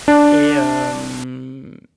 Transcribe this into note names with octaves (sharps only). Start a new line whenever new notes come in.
D4